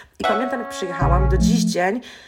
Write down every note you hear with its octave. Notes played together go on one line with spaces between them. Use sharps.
C#4 E5 F#5
A#1 C#3
F3 A3